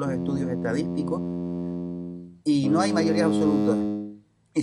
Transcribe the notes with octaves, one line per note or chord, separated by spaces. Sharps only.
F2
G#2